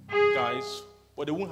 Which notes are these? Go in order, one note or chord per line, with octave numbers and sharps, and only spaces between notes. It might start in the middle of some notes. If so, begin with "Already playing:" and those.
G#4